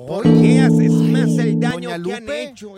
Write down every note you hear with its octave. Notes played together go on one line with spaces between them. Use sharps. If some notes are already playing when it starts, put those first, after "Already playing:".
E3 A#3 D4 A4